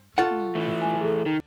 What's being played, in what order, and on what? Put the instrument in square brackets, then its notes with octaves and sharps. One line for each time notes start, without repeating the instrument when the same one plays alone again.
[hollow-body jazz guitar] F4 A4 F#5 [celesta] C#6
[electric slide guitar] E3 A3
[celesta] G#5
G#4 A4
[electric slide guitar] D#3 [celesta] D#4